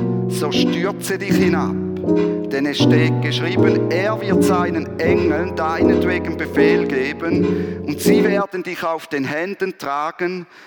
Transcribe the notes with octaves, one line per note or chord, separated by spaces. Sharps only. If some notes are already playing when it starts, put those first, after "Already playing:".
Already playing: B2 F#3 A#3 F4
F3 B3 D4
F#2 D#3 F#3
F3 G#3 D#4
B2 A#3 D4
A#2 G#3 D#4 A#4
F#2 F3 G#3 D4
F2 F3 G#3
F2 F3 G#3 B3 D#4
F3 A#3 D4 G#4
F#2 D3 F3 G#3
F#3 B3 D4 G#4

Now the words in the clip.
so stürze dich hinab. Denn es steht geschrieben, er wird seinen Engeln deinetwegen Befehl geben und sie werden dich auf den Händen tragen,